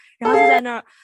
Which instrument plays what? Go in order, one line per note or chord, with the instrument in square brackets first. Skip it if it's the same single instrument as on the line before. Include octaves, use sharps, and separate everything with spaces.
[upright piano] A4
[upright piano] G#4 [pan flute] F5